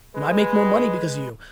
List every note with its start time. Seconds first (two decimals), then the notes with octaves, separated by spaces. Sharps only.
0.15 G#3 B4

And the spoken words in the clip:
I make more money because of you.